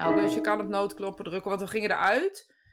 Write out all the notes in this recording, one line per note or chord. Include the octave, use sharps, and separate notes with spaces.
D#4 E4 G#4 E5 B5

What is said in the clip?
Dus je kan op noodknoppen drukken, want we gingen eruit.